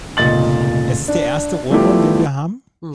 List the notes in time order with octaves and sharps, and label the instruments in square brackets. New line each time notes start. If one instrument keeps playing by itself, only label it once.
[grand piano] F1 C#2 A#2 D#5 A6 F#7
D4
F3 G3 A3 B3 E4 G4